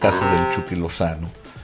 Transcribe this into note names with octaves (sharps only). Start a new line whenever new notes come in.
F2
F#2
C3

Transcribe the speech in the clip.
caso del Chucky Lozano,